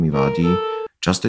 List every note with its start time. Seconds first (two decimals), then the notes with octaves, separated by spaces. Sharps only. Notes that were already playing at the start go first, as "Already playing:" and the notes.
0.13 A#4
0.44 A4